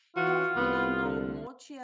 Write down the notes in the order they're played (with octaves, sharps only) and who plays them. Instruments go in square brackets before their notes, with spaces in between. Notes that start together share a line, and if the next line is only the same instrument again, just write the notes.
[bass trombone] E3 [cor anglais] F4 [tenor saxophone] F#4
[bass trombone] C2 [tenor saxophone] B3
[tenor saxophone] D3